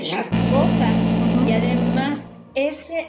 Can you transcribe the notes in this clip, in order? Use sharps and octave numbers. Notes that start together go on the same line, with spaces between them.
A#1 A3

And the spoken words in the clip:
las cosas y además ese